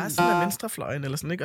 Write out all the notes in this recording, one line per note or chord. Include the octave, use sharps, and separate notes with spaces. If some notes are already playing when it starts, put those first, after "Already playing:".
F3